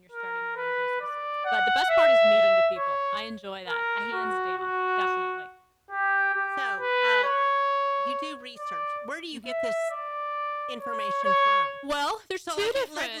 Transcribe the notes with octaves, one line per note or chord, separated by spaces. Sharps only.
A#4
B4
D5
F#5
E5
C#5
A#4
F#4
F#4
G4
G4
B4
C#5
D5
E5
D5
C#5
C#5